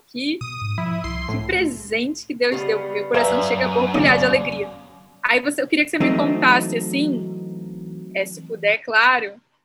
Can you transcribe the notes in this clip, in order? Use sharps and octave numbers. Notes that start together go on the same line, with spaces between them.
B2 D#6
G#2
F3 E4
C2 C6
A2
C#3 G3 B3 G4 D#5
F#2 B4 D5 E5 F5 A#5
D#2 A#2 C#3 D5 F5
E3 F#3 A3 C4 D#4